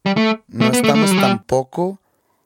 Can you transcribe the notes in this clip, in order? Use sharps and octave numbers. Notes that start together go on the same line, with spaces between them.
G3
A3
A3
B3
A3
A3
G3
F#3
G3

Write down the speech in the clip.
No estamos tampoco